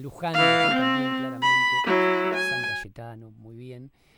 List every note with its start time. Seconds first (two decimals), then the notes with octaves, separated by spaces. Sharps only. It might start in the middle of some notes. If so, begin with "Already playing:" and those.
0.34 E3 F5
0.71 C4
1.42 B5
1.87 F#3 E4
2.34 G#5